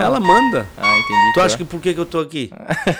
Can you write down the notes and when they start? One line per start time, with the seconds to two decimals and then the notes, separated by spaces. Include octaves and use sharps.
0.24 A#5
0.84 C#6
1.12 A#5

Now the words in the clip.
Ela manda. Ah, entendi. Tu, tu acha é. que por que, que eu tô aqui?